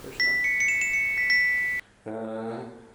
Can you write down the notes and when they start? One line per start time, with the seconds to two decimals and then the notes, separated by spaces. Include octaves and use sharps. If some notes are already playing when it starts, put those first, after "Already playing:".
0.20 B6
0.44 C#7
0.60 C#7
0.68 E7
0.81 E7
0.93 C#7
1.18 B6
1.30 B6